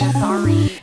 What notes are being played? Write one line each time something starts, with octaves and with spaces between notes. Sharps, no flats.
B2 C#4
C#4
G#3
F#4
F4
G#2 D4 E4